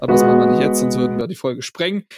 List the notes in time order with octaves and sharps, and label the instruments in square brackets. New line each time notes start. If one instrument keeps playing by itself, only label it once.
[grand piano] G#3 B3 F#4 B4